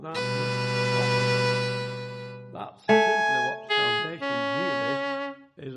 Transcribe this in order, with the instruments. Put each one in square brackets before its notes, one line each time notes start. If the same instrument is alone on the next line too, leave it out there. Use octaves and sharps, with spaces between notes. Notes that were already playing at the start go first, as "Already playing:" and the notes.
[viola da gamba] B2 G3 B4
[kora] A3 [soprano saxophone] G#5
[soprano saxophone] G#4
C#4